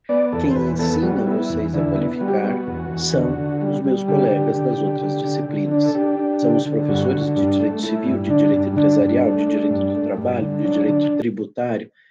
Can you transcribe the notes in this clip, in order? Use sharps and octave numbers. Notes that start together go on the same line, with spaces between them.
B3 D5
E2 A4
C5
E2 B4
B3 A4
G3 F#4
B3 E4
E2
D3 E4
B3
G3 F#4
G4
F#4
B3
E2
E2
D3
D3
G3
G3
D3 G4
D3
D3
D3
D3
D3
D3
D4
A4
D4 G4
D4
D3
D3
G2 F#4
D3
G2 D4
A3
A3 E4
G2
D3 D4
G2
D3 D4
G2
A3
A3
G2
A3
G2
D3
F#3 D4
D3